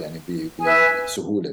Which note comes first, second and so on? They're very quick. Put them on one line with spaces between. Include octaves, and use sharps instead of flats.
G#5 B4 E5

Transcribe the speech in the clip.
يعني ب- بسهولة